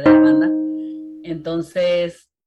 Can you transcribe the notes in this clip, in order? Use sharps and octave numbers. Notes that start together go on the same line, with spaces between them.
D#4 C5